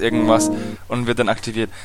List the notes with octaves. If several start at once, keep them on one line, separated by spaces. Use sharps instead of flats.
G#2 F3 A#3 D#4